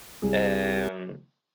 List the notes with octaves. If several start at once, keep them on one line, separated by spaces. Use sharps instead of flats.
C2 C3 G3 G#4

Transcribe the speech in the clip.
Ehm,